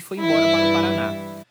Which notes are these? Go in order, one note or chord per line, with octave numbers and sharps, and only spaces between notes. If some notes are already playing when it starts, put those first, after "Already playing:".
G2 E3 G3 E4